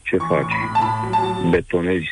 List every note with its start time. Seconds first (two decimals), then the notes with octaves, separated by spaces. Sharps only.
0.20 E3 C#6
0.40 A2 C#6
0.51 B5
0.61 A2
0.75 A5
0.81 A2 B5
1.03 F#3
1.13 A5
1.22 F#3